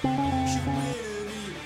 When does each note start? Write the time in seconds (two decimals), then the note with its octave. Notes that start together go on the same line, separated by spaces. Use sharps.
0.04 C#3 C4
0.18 C#4
0.25 F2
0.32 C4
0.46 C#3
0.66 C#3 C#4